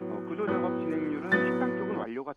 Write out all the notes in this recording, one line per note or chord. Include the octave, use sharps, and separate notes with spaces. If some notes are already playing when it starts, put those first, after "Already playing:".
Already playing: A2 F#3 B3
A2 F#3 B3
A2 F#3 B3 A6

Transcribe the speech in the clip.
어, 구조 작업 진행률은 식당 쪽은 완료가